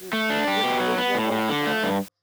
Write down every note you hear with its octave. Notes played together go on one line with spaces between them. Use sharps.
A3
D4
G4
B2
F#3
B3
A2
A2
D3
A3
G2